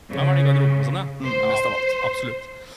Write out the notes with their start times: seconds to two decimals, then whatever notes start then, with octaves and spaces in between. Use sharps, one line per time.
0.11 C#3
1.25 C5